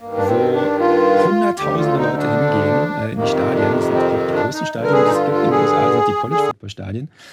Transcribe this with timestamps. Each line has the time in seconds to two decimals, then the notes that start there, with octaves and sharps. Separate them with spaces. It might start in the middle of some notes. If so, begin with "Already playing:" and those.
0.01 G2 D#3 A#3
0.16 D4
0.27 C4
0.53 D4
0.79 F4
1.58 D2 D3 G4
1.78 F4
1.98 D#4
2.17 D4
3.15 F2 C3 D#3 A#3
3.35 C4
3.55 D4
3.94 C4
4.13 C4
4.33 D4
4.53 D#4
4.73 G2 D3
4.83 A#4
4.92 G#4
5.05 D#4
5.12 F4
5.31 F4
5.51 G#4
6.30 D3 G#4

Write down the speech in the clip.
wo hunderttausende Leute hingehen äh, in die Stadien. Das sind, glaube ich, die größten Stadien, die es gibt in den USA, sind die College-Football-Stadien,